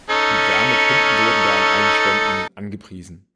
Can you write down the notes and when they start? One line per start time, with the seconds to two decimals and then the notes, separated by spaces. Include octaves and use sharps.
0.10 C#4 D#4 A4